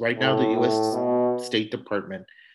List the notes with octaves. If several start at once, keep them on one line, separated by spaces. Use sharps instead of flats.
A2
A2
B2